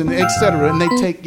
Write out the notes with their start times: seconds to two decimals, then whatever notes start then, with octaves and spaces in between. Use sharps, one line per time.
0.06 D1 C4
0.21 A2 F5 G5 E6 F6
0.36 F#2 C3 E3
0.68 C6
0.87 B3 B5 C6